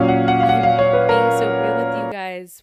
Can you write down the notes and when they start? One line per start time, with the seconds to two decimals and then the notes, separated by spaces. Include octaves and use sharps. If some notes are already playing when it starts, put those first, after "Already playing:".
Already playing: A#2 F#3 C#4 F5
0.08 F#5
0.28 F#5
0.40 F5
0.49 F#5
0.63 F5
0.79 C#5
0.93 B4
1.09 A#4